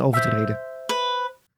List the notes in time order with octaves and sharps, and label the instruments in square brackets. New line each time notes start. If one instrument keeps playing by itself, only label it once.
[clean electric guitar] C5 E5
[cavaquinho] B4